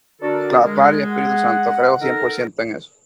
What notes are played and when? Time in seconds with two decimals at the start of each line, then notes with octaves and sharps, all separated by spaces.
0.22 D3 D4 F#4 A4 A#4
0.66 G#3
1.03 F#5
2.02 D#4 A4 A#4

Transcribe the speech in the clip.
Claro, Padre y Espíritu Santo, creo 100% en eso.